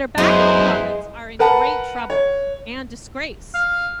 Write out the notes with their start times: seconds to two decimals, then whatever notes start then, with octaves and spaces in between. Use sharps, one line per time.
0.18 F#2 G#3 B3 E4 C5
1.39 A#4 B4 F#5 A5
2.10 C#5
3.54 F5